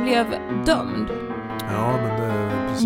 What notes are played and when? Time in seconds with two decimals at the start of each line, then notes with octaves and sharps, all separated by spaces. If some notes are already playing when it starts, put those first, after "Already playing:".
Already playing: G#3 A#4
0.08 C#4
0.29 F#4
0.49 B2
0.70 B2
0.89 F#3
1.10 A#3
1.30 A2
1.50 A2
1.69 F#3
1.89 A3
2.09 A4
2.29 G#3
2.50 C4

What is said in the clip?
blev dömd? ja men det, precis.